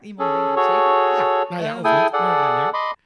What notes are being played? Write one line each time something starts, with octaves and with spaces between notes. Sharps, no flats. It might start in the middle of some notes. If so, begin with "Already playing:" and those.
C#4 G#4 A4
F#4 G#4 A4 C#5
E4 G#4 A4 G5 G#5 D#6
G#4 A4 D5 F#5
D#5 B5 C6 D6